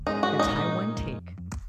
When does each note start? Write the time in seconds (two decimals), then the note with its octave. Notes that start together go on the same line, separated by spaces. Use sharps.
0.07 G#2 G#3 C#4 D#4 G#4 D#5
0.23 F#4
0.39 A#2 G#3 C#4 D#4 A#4